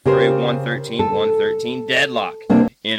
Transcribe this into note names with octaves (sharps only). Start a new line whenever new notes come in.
C#3 G4 A#4 C5
A4
C3 A#3 C4 D4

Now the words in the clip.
for a 113-113 deadlock. In